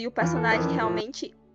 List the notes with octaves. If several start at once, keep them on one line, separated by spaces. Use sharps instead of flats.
E2 E3 F4
A4
F2 E3 A#4
A2 F3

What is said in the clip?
E o personagem realmente